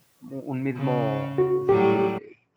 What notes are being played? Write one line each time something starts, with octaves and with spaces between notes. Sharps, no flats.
C#3
F#4
A2 F#3 G3 G4